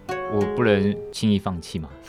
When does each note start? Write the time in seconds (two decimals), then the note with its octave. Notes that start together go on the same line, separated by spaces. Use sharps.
0.09 F#4 C#5
0.41 G#3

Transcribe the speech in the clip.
我不能轻易放弃嘛。